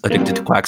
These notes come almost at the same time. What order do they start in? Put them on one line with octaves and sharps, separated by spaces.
A#3 F#3 C4 G3